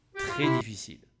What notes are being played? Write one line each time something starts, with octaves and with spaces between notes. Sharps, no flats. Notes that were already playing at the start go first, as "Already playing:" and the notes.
G4
F4
C3 E4